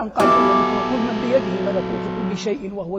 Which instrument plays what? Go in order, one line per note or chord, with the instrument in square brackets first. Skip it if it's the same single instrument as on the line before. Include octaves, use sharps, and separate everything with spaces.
[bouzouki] E3 F5 [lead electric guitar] F#3 A4 [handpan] B3 E4 G4 [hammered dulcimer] D6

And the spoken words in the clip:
أن قال جل ذكره قل من بيده ملكوت كل شيء وهو